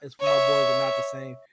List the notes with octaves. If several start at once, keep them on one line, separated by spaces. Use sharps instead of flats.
C#5 E5